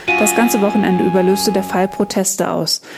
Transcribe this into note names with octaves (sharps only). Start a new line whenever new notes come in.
F#2 F4 F#4 G#5 D#7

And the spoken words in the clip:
Das ganze Wochenende über löste der Fall Proteste aus.